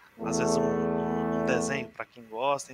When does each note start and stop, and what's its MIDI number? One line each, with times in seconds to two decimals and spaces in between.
0.20 1.84 40
0.20 1.84 57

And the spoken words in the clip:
às vezes um, um, um desenho para quem gosta.